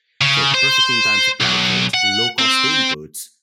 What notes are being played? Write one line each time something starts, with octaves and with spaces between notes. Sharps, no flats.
C#3
C5
B1
F#5
C4